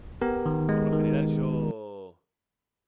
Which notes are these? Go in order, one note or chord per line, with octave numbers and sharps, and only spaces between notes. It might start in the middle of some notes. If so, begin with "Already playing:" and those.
B3 G4 A#4
D#3
G#3
D#3